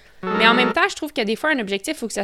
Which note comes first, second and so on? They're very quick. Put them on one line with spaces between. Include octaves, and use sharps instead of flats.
F#3 A4 G#3 A#4